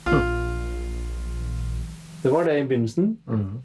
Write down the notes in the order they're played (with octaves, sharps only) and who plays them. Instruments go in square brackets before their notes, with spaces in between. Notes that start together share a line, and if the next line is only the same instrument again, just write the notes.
[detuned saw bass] A#1 [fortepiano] F4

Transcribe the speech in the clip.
Mhm. Det var det i begynnelsen, Mm.